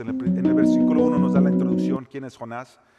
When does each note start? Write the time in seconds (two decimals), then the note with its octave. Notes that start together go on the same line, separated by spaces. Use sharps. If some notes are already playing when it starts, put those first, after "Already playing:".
0.08 C4
0.26 F#3
0.45 D#4
0.62 B3
0.80 B3
0.98 B4
1.17 F#3
1.35 F#3
1.52 C4
1.72 D#4